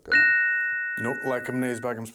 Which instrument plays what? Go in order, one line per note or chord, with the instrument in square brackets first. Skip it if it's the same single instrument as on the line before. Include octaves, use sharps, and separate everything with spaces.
[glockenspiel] F#6 A#6 E7